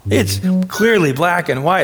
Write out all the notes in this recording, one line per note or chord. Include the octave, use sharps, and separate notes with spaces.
G2
F#3
F#6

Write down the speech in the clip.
It's clearly black and white.